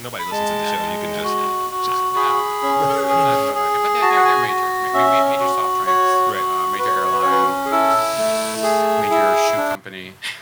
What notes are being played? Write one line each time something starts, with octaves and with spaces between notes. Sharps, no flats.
B5
G#3 A5
G#3
F#4
F#4
G#4 B5
C#4
G#4
G#4
F#4 A5
G#5
F#5
G#5
F#4
C#4 E5
F#4
F#4 C#5
F#4
F#4 B4
C#5
B4
C#5
B4
C#4 C#5
B4
G#4
E4 A4
A3
G#4
E4
D4